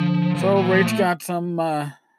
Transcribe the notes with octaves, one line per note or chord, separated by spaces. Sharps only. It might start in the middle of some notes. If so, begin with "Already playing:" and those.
Already playing: D3 F3
F3
A#2 E3
E3
F3
A3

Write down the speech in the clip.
So Rach got some uh,